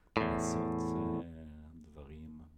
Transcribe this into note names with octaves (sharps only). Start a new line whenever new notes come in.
E2 A2